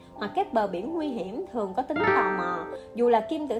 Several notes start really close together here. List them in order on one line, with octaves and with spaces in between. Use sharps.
F5 D#4 A4 G4